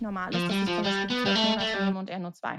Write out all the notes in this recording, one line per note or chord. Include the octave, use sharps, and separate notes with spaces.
F3
G3
F3
G3
B3
G3
A3
A3
G3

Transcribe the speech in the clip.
normal ist, dass ich zum Beispiel die zwölf Monate nehme und er nur zwei.